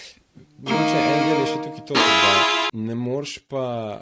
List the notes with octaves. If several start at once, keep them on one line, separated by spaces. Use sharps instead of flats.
D#3 A#3
E4 F4 G#4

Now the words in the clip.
mogoče en del je še tukaj to, da ne moreš pa,